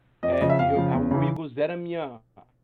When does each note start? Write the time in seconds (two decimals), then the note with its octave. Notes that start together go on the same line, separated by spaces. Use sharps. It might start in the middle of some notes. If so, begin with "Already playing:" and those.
0.23 F2 D#5
0.32 D5
0.41 C#3 F3 D#5
0.50 E5
0.59 F2 F5
0.76 C#3 F3
0.94 E2
1.11 C#3 E3